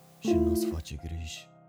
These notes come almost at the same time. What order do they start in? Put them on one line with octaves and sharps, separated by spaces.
A3 F4 E4